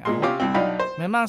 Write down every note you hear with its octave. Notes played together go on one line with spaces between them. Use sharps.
A#2 G#3 C6
C3 C4 C#4 F4 D6
C2 C4
B1 D4 D#4 F4 G5 B5
C5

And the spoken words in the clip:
ahok. Memang